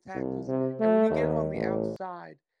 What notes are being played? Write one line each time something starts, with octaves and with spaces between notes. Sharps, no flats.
C2
C3
A3
D#2
A1